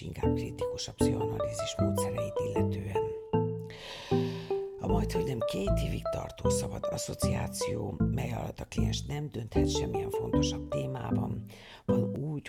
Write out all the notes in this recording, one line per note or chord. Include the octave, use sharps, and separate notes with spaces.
E2 B2 B3 D4 A4
B4
E2 B2 B3 D4 A4
A4
D5
E5
G2 G3 E4 E5
B4
D5
B4
G2 G3 E4 A4
A4
A2 E3 B3 A4
A2 E3 B3 G4
G4
A1 A2 E3 A4
A4
D5
A1 A2 E3 E5
E5
E2 B2 G3 B4
D5
E2 B2 G3 D5
B4
B1 A2 E3 A3
B1 A2 E3 A3
D2 D3 B3 D4 G4
A4
G4
A4
D2 D3 B3 D4 B4
D5
A2 G3 B3
A2 G3 B3 B4